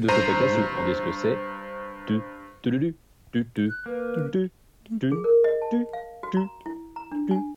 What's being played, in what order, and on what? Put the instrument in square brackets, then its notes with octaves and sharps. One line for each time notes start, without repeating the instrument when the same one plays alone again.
[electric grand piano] G2 C5 A#5 D#7
[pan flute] F#6
[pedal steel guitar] A#3 [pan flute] B4
[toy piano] G#4
A#4
D#5
A5
F5
F#4
A#5
E4
A#5
D4
G#5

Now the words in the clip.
de Totaka, si vous demandez ce que c'est, tu tu tu tu tu tu tu tu tu